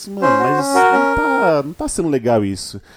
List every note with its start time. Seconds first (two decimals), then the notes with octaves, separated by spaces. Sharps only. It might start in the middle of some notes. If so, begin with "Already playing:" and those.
0.22 C#4 C5
0.39 F#4
0.57 C#4
0.75 F#4 A#4
0.93 C#4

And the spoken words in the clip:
assim, mano, mas não tá, não tá sendo legal isso.